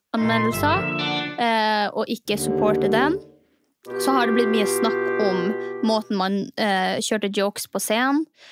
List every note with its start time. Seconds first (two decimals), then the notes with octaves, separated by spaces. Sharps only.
0.17 A#2 D#4 C6
0.51 G1 E5
0.71 D3 F3 A#3
0.99 D4 F#5
2.28 D#2 D3
3.85 B2 F4 G4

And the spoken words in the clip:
anmeldelser, eh, og ikke supporte den, så har det blitt mye snakk om måten man eh, kjørte jokes på scenen,